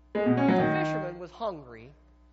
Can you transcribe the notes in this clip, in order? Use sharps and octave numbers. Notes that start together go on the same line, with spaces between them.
G#3
B2
C#4
F#3
D#3